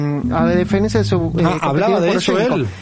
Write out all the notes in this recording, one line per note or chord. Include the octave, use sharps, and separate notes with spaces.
E1 B3
A#3
E1
G#3
G#1 G#3
G#2
D#3
A#1 E3
E3